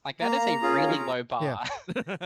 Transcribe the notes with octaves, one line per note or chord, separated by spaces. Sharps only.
A#3 A#5
C#4 F4 G#4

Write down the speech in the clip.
Like that is a really low bar.